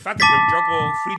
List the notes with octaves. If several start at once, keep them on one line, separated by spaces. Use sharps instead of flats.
A5 D6 A6 B6